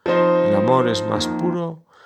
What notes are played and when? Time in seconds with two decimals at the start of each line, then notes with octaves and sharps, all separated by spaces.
0.06 F3 C4 D#4 C5
1.13 F2 D#3 A#3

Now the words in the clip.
El amor es más puro